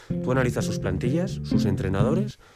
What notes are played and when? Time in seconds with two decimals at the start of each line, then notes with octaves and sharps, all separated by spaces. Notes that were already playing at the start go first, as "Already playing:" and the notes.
0.10 C3 F3
0.34 D2
0.56 C3 F3
0.81 D2
1.05 C3 F3
1.29 D2
1.51 C3 A3 C4
1.75 D2
1.99 C3 A3 C4